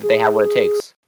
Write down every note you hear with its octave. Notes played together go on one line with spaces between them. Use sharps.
G#4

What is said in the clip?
that they have what it takes,